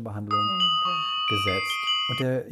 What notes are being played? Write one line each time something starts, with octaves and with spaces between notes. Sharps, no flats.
D#6
F#7
C#6
D7
C7
G7
F#7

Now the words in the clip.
Behandlung okay. gesetzt. Und der